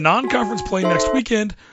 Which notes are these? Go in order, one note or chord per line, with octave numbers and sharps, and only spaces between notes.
F#4 G#5
D#4 A4 C5 E5 C6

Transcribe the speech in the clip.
non-conference play next weekend